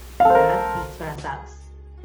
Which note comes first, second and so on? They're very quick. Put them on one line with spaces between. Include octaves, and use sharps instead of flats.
F5 A4 C5 A#4